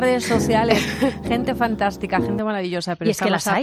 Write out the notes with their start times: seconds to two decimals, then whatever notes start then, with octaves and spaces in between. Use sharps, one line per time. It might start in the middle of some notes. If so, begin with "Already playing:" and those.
Already playing: F#2 E3 A#3
0.33 D#2 C#3 G#3 B3 E4
1.25 C#2 B2 F#3 C#4
2.16 A#2 A#3 E4